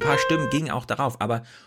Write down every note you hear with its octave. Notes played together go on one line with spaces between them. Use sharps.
A#4
C5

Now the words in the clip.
paar Stimmen gingen auch darauf, aber